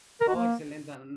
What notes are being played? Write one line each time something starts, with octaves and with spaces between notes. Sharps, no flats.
A#4
F#4
A#3